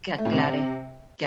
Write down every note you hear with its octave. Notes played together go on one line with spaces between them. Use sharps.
A3
A2
C3